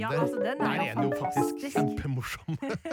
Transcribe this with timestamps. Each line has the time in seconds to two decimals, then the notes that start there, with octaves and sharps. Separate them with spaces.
0.13 B4
0.21 D4 F#4 A4 C#5
0.37 B4
0.41 C#5
0.60 A3 D4 G#4 A5
0.79 G#5
0.98 D4 F5
1.03 G#4
1.12 D5
1.25 F#5
1.37 D4 F4 A4 G#5
1.75 A3 D4 G#4 F#5